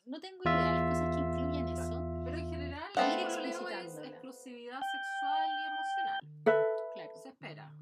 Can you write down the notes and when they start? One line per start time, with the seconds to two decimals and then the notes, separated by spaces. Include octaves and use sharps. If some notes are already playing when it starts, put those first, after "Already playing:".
0.45 E2 F4 E5
2.97 A3 B3 C4 F4 F#5
4.82 G5
6.46 A4 B4 E5